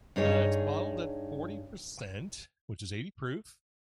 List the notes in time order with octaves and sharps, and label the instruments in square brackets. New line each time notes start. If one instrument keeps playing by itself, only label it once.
[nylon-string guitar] G2 D#4 G#4 C#5